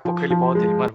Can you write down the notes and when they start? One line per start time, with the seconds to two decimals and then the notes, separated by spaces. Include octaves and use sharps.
0.05 F3
0.30 F3
0.55 G#3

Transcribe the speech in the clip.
pouco ele volta ele, mano,